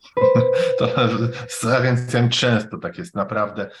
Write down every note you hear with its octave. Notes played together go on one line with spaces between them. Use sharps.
B4 C5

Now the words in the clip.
To z agencjami często tak jest, naprawdę.